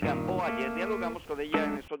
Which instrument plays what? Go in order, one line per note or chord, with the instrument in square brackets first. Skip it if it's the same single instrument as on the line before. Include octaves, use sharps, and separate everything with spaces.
[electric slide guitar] G2 A#2 D#3
A3 A#3
F#3 G#3 A3 D4 A4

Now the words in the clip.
Gamboa. Ayer dialogamos con ella en estos